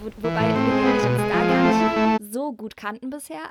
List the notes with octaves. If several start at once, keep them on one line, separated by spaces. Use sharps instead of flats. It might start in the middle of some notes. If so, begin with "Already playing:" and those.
E3
A2
C4
G#3
B3
B2
G#3
F3
C4
A3
E4
A3